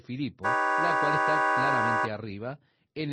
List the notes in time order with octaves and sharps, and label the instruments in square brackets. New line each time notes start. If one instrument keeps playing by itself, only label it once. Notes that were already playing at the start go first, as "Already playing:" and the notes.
[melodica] D#4 G4 B4 C#5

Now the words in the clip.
Filipo, la cual está claramente arriba, en